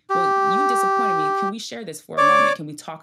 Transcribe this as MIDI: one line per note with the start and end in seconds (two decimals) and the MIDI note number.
0.10 1.49 67
2.18 2.53 73
2.18 2.53 74
2.18 2.53 86